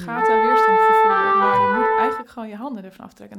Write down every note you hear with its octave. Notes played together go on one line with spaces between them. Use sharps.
A4
A4
G4
B4
A4